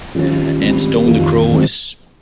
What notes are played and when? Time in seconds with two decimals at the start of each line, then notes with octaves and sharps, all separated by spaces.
0.15 D#3 G3 C#4 F4
0.60 G#2 D#3 G3 C4
1.05 F2 D#3 A#3 F4
1.51 D#3 G#3 C4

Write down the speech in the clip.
Uh, and Stone the Crow is